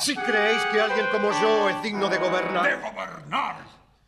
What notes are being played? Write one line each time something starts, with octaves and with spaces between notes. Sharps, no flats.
G4 G#4 F#5
B4 C5 G5
D4 C#5 D5 G5 A5 B5
E3 F#3 G#3 B3 D#4 F#4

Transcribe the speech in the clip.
Si creéis que alguien como yo es digno de gobernar. ¡De gobernar!